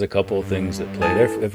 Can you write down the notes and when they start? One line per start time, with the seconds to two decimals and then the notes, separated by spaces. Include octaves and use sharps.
0.14 G2
1.02 E4 A4 B4 G#5 A5 D#6